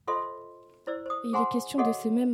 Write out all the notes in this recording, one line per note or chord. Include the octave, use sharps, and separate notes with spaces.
F4 A4 C5 D#5 E5 C6
E4 C5 D5 E6
C5 D#6
G#4 C5 F#5 G#5 A#5 C6
F#4 G#4 A4 C#5 D#5 F#5